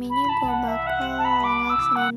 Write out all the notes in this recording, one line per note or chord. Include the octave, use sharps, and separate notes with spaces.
B5
A5
F#5
E5
F#5
A5
B5
D6
E6
F#5